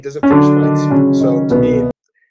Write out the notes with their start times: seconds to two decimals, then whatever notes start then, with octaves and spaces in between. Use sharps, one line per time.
0.23 C#4
0.31 D3 F#3 D4
0.62 D#3
0.90 C#3 F#3 C#4
1.20 D#3
1.50 C2 B2 B3